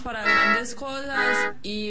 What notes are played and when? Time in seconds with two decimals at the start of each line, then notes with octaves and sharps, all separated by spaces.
0.24 C#4 E4 A#4 E5
1.13 G#3 D#4 G#4 B4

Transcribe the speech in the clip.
para grandes cosas y